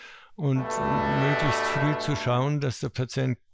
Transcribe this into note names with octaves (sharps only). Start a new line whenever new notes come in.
G2 B2 A3